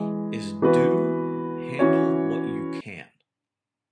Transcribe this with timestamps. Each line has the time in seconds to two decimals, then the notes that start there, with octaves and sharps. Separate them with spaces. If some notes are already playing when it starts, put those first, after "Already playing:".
Already playing: E3 G#3 G#4
0.62 E3 B3 F#4 B4
1.79 E3 C#4 F#4 C#5